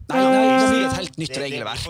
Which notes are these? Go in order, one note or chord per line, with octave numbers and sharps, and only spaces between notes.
C4